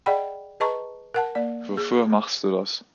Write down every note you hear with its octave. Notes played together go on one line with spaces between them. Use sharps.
G#4 D5 D#5 F#5 G5 B5
G#4 B4 D#5 A5 A#5 C#6
A#4 F#5 A5
A#3 D5
G#4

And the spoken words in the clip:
wofür machst du das?